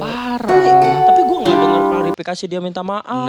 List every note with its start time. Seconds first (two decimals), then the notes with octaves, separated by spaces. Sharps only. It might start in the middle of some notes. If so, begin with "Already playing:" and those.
0.49 F#4
0.82 A4 F#5
1.45 G3 D4 E4 F4